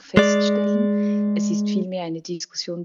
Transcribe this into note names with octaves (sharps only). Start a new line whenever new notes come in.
G#3 D5